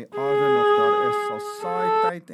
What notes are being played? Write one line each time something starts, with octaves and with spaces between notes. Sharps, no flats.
G#4
A4